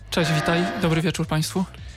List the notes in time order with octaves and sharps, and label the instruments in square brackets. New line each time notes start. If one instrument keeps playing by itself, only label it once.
[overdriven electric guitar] G2 F3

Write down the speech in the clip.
Cześć, witaj. Dobry wieczór Państwu.